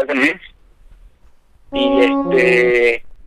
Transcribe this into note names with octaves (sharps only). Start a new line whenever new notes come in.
C#4
F3